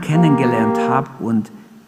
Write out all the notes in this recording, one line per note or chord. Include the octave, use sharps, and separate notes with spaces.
A#3 G4